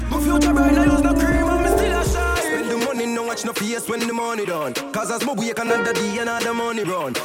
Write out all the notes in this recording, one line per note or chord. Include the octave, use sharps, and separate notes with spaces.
D4
D4
C#4
D4
C#4
D4
E4
E4
F4
G4
A4
A#4
A#4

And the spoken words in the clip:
My future bright, now use no cream, I'm still a shine. Spend the money, no watch no face when the money done. Cause as my wake another day, another money run.